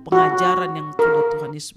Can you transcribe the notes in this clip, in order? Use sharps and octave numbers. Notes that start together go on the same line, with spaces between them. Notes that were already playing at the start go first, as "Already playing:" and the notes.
F#4
A#4